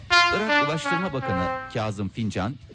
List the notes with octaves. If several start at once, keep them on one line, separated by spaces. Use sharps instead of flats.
F4
D4
C#4
C4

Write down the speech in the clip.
Irak Ulaştırma Bakanı Kazım Fincan